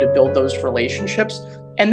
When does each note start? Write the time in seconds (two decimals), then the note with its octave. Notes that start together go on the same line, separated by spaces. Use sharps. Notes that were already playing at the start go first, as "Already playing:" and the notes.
Already playing: F#2 C#3 G#3 A4 B4 C#5
0.25 F#2 C#3 G#3 G#4 B4
0.97 G#3 A4